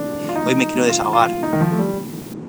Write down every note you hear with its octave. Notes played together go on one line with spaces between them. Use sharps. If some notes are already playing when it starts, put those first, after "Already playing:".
Already playing: D4
F4
D#4
F4
F4
D#4
D#3
F3
A3
G3